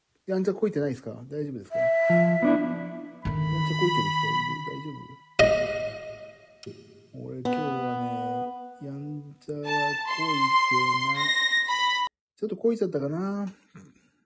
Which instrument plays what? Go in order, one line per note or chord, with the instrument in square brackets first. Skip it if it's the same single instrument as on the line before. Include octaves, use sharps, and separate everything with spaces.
[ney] E5
[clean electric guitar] F3
B3 D4 E4
[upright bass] D3 D#3 [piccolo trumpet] B5
[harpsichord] D#5
[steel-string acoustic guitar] B3
[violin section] A5
C6
A#6
B5